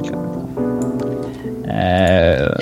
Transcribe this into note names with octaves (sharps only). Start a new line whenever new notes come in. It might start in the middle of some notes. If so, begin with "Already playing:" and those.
Already playing: D3 F3 B3 D4
F3 B3 D4
C2
B2 B3 D4 G#4
C2
B2 B3 D4 G#4
C2
B2 A3